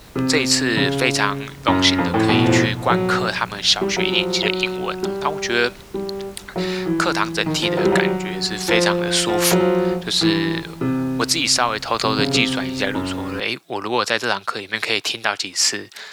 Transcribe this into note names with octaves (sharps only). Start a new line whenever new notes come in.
C3
C#3
F#2
F2
A2
B2
F3
F#3
G3
F#3
F3
F#3
G3
G3
F#3
E3
D#3
F3
F#3
G3
F#3
F3
F3
F#3
F3
E3
C3
C3
C#3
C3
F#2